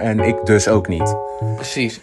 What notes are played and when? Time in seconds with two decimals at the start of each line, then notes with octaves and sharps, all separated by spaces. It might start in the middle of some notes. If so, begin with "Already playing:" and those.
0.18 F#2 F#4 A4 C#5 G#5
0.73 F#2
1.00 G#2 G#4 C#5 F#5 A5
1.41 A2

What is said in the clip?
En ik dus ook niet. Precies.